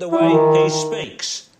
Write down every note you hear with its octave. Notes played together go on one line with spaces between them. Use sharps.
E4
E3
D#3